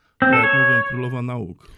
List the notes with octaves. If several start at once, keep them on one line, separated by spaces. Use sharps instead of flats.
C4
A4
C#5